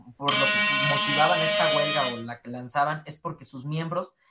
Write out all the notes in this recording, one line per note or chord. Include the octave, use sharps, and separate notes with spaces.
D#5 C6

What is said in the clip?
por lo que motivaban esta huelga o la que lanzaban es porque sus miembros